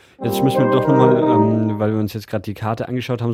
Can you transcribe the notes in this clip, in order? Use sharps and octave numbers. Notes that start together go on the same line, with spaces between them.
A#2 G3 C4
G3 D#4 C5
C3 D#3 G3 D#4 A#4
C3 G3 D#4